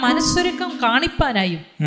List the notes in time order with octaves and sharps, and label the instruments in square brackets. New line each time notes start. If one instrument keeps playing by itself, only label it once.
[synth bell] B3 C4 D#4